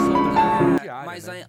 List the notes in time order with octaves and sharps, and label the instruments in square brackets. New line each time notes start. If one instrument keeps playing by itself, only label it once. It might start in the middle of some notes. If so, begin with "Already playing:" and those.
Already playing: [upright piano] C#2 C#3 F3 C#6
B5
A5
C#3 F3